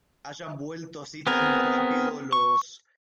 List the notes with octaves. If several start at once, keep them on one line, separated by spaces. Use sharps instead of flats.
B3 C4 G#4 A#4
C#6